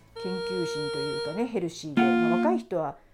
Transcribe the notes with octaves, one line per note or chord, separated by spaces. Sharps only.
A#4
A#3 F4 F#5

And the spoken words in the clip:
研究心というかねヘルシーで、まあ、若い人は